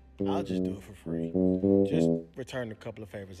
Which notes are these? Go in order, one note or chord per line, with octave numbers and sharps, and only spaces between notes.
G2
F#2
E2
F#2
G2
E2